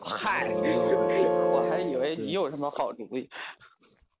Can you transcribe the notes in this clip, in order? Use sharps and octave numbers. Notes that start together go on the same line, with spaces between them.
D#2 F3 A4 C5 C#5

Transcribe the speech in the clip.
嗨可能就会，我还以为你有什么好主意。